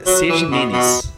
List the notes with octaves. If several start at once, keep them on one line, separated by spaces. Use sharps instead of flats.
F#3
E3
B2
B2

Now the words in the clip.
Seja menos.